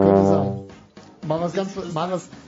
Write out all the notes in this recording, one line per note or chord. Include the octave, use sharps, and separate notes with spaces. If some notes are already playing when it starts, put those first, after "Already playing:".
Already playing: G2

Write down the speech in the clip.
Könnte sein. Mal was ganz, mal was.